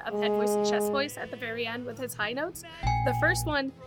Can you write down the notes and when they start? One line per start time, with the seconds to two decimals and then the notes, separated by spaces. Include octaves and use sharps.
0.12 G#3
2.83 A#1 G5 G#5